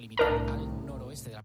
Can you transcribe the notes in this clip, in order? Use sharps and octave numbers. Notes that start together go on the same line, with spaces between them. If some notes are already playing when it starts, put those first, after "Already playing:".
C2 A2 D4 A#4 A#5